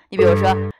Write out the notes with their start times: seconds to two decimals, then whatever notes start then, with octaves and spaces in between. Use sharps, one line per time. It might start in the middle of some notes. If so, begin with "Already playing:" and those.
0.19 G2 A4